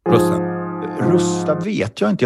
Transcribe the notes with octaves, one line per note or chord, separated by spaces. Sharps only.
G#2 F3 G#4
G#2 F3